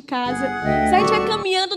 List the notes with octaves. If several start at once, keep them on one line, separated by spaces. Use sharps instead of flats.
G1 G#4 F#5
D2 D#5 E5 G5
D#1 F#4 A4 D5 C#6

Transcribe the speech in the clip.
casa. Se a gente estiver caminhando